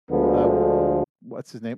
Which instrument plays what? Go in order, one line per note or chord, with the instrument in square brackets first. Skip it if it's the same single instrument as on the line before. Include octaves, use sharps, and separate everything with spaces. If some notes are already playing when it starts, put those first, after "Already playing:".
[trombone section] D2 D3 F3 G#3 B3